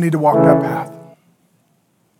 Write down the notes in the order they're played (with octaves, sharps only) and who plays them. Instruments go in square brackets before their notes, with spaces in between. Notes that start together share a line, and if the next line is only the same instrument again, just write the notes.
[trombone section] C#3 E3 A3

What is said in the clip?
need to walk that path.